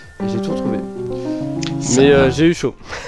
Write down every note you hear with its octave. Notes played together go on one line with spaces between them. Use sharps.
G3
G3
C4
G3
G3
B2
C4
D#4
C#3
E3
C#3
C#3
E2
E2